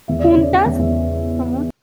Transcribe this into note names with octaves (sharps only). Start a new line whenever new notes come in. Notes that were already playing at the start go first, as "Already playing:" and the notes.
E2 E5
C#3 D5
C#5
C#3
D5
C#3
E2 E5
E2 E5